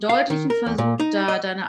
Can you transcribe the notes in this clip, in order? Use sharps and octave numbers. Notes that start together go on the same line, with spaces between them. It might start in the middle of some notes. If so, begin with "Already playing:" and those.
F5
D#3
A#4
E2
A#2
D#4
D#5